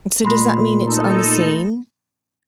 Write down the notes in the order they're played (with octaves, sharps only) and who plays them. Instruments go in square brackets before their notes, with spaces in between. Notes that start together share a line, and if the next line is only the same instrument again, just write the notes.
[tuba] A#2 [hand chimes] A3 B5 C6
[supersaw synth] D#4 A4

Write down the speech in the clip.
So does that mean it's unseen?